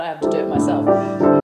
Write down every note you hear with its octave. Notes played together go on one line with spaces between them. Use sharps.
G3 E4 A4 C5
A2 A3 D4
G3 E4 G4 D5
D3 G3 E4 A4 C5